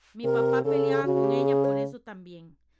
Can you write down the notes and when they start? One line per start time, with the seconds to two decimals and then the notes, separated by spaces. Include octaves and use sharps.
0.24 C3 A#4
0.65 C#3 A4
1.04 C#3 F#4
1.24 G4
1.45 G#4
1.64 C#5